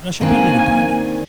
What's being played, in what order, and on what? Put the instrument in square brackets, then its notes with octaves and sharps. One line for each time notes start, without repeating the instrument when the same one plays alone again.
[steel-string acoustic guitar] D#3 C4 D4 [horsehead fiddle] A#3 G#5